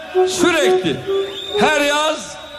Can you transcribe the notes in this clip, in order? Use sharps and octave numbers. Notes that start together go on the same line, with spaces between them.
F#4
F4
F#4
G4
G#4